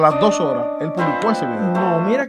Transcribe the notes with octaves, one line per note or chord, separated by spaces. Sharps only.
C#4 D4 D5 D#5
F3 C4 B4 C5
A3 B4 C5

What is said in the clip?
las dos horas, él publicó ese video. No, mira